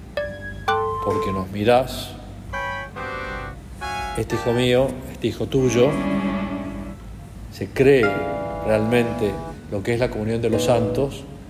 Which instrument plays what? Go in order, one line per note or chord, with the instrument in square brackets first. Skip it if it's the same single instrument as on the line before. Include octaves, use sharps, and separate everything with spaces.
[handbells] D5 [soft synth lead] G#6
[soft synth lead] A4 [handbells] G5 D6 F#6 [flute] C6
[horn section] C#5 G5 G#5 B5
B3 C4 D4 F#4 G4 C5
F#4 C#5 E5 F5 G#5
A#2 G4 A5
[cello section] G3 G#3 C#4 D4 E4
[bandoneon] E3 [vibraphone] D5 [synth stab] F5
[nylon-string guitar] A#2 D#4 [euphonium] B4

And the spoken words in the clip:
porque nos mirás, este hijo mío, este hijo tuyo, se cree realmente lo que es la comunión de los santos,